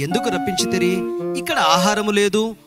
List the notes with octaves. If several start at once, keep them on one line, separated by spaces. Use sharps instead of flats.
C#4 F#5
A#3 F4
F3
C#5 F5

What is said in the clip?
ఎందుకు రప్పించితిరి? ఇక్కడ ఆహారము లేదు